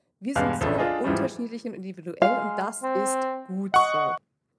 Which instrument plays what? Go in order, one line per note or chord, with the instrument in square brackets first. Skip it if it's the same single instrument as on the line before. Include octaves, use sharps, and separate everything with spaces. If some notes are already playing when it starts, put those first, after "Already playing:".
[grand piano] E2 G2 B2 G#3 F5 F#6
A1 F2 C#3 A3
D4 F4 G#4 D#5
G#2 E3 F3 G3
[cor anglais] G#3 [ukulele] F5
[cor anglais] C4
[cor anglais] D#5 [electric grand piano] F#5 C#6